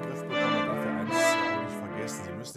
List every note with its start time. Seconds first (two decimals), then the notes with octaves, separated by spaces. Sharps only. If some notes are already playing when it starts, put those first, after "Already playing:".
Already playing: E3 G#3 D4
0.31 E3 A3 C4 D4 D5
0.70 D3 F3 A3
1.10 B2 B3 D4 E4 E5
1.49 B2 G#3 D4
1.88 D3 F3 A3 D4